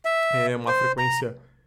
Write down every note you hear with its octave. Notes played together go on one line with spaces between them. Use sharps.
E5
C5
A#5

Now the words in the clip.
é, uma frequência